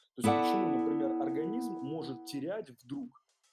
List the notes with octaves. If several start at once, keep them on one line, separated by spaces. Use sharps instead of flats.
B3 E4 A4 D5 F#5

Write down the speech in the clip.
То есть почему, например, организм может терять вдруг